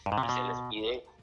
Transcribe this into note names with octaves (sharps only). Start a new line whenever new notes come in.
G2
G#2
C3
A#2
B2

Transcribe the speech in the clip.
y se les pide